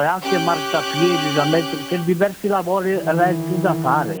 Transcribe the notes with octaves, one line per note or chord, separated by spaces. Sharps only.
C#4 G4 G5 D6 F#6 G6
D#3 E3